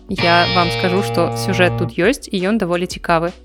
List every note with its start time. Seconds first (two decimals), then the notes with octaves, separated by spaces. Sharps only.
0.18 A#2 A#4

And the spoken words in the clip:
Я вам скажу, што сюжэт тут ёсць і ён даволі цікавы.